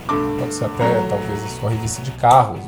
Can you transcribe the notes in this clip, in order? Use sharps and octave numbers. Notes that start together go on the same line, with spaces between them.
G2 D3 A3 D6
F#3 A3 A#5